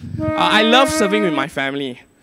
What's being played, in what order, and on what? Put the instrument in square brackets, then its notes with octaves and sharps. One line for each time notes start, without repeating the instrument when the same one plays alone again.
[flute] D#4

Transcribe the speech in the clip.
Uh, I love serving with my family.